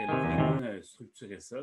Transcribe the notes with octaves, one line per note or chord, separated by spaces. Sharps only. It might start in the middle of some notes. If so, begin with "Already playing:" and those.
Already playing: G#5
C3 D#3
E2
C3 D#3